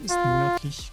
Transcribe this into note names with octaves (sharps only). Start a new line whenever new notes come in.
F4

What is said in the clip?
ist monatlich